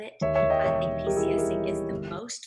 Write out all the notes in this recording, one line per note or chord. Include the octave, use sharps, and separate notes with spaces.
D#2 C#5 E5
C#5 E5
D#2
D#5 G5
E1 C#5 E5
D#2
G3 G4 A#4
E4 G#4
G3
G4 A#4
G3
G3
G1